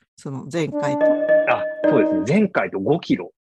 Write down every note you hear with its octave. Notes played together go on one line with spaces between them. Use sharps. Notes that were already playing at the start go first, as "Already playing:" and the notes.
D4
D#5
D#5
D#4 D5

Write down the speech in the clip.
その前回と。あ、そうですね。前回と5キロ。